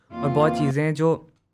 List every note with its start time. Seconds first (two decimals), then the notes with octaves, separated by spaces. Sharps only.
0.12 F2 E3 A#3 F4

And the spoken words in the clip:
और बहुत चीज़ें हैं जो